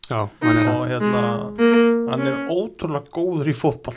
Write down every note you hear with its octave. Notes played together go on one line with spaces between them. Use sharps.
D#4
G#3
A#3
C#4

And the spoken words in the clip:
Hann og hérna hann er ótrúlega góður í